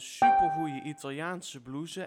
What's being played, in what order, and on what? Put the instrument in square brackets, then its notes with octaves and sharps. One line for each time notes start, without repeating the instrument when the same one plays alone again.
[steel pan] G5